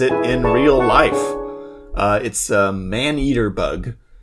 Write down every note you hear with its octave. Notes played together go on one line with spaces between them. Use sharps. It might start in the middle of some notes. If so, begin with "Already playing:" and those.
E4 G#4 B4 E5 G#5
G#4 B4 D5 A5 C#6
E4 B4 F#5 A5 C#6
D4 G#4 C#5 G#5 C#6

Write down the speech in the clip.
it in real life. Uh, it's a man eater bug,